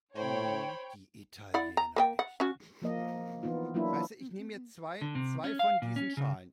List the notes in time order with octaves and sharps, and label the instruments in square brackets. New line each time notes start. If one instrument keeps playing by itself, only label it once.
[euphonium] A2 [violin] C5 B5 [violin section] C#5 G5
[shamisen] E4 D5 F#5
A#5
A#3 B4 G5
F#5
C#4 F#4
[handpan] F3 A#3 D#5
E3 B3 D#4 F4
F#3 A#3 D4 E4 F4
[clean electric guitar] D3
C3
C#4
F5
A#2
C#4
C#3